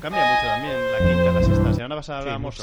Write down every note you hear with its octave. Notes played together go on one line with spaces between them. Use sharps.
D#5 G#5
C5
F2
B1 G2 E3